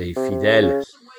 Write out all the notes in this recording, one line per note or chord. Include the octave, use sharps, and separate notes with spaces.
C3
C3
C#3
C#3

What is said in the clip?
et fidèle.